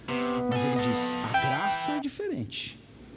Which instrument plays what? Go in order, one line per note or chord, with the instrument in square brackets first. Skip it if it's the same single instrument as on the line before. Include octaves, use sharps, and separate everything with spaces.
[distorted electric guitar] C3 [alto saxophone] B3
[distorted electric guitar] A4 G#5
A4 D#5
[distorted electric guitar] B4 E5 [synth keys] G5